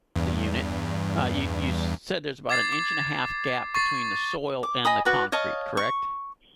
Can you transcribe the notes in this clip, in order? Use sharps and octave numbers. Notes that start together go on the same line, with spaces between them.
E2 G2
D6 G#6 A6 C7
D6
C#6 A6 C7
D6
D#5 G#5 B5 D#6
F#4 B4 D5
C#5 D#5 F5 A5
C#6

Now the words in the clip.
the unit. Uh, you you said there's about an inch and a half gap between the soil and the concrete, correct?